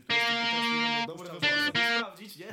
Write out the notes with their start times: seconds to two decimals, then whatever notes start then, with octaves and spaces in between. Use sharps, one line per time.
0.10 A#3
1.43 D4
1.75 A#3